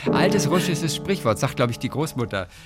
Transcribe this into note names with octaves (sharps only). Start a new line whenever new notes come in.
D3 F3 G#3 A3 D4